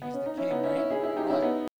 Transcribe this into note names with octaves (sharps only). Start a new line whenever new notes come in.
B3
C#4
D#4
C#4 E4
B3 D#4
C#4 E4
C#4 E4
E4 G#4
E4 G#4
D#4 G4
C#4 E4
B3 D#4